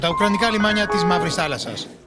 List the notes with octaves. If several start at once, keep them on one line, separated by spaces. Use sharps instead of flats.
C6
A#5
C6
C#6
D#6
F#6
G#6
G#4 C#6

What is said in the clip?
τα ουκρανικά λιμάνια της Μαύρης Θάλασσας.